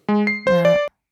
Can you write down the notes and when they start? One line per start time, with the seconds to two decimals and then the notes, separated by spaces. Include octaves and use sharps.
0.08 G#3
0.27 C7
0.47 C5
0.65 D5